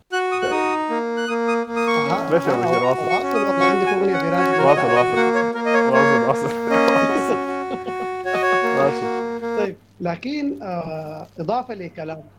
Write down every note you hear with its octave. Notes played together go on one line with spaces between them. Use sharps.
F#4 F#6
D#6
F#6
D#4 D#6
A#3
F#6
A#3 D#6
D#6
A#3
D#6
C#6
C#4
F#4
C#6
F#4 A#5
C#6
C#4
D#6
F#4 C#6
G#5
C#4
F#5
F#4 C#5
C#5
A#4
D#5
F#4 C#5
C#5
D#5
A#3 F#5
C#5
A#3 A#4
D#5
C#5
A#3 C#5
A#3
C#4 D#5
F#4
F#4
F#4
F#4 C#5
D#5
C#5
A#3
A#3
A#3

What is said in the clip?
ها- ليش يا بشير؟ واصل. واصل ولا عندك أغنية في راسك. واصل. واصل واصل. واصل. واصل. طيب لكن آه إضافة لكلام